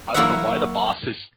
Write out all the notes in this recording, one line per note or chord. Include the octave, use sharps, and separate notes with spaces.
F#3 A#3 E4 C#5 E5 F#5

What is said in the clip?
I don't know why the boss is